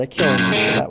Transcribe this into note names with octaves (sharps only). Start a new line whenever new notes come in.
C2 G2
F#2
A2 G#3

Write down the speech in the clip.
of killing him. So that